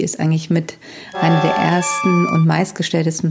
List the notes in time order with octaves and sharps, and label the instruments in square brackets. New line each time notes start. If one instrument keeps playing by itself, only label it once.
[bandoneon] F#3 G3 [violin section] C#5 A5 G#6
[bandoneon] D6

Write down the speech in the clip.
ist eigentlich mit einer der ersten und meistgestelltesten